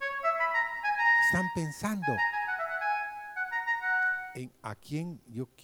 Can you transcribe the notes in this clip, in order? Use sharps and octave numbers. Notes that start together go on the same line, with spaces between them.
C#5
E5
B5
A#5
G#5
A#5
G#5
A#5
G#5
F#5
E5
F#5
G#5
F#5
A#5
A#5
F#5